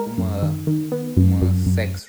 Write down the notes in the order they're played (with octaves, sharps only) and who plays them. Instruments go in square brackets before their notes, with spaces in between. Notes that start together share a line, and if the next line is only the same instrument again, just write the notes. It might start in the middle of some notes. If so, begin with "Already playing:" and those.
Already playing: [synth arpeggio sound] G#3 A#4
F#2
D#3
D#3
B3
F#2
F#2
F#2